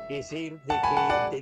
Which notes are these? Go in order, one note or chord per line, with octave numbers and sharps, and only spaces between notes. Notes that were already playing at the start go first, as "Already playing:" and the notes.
Already playing: E5
F#5 A5
G#5 B5
F#5 A5
D5 F#5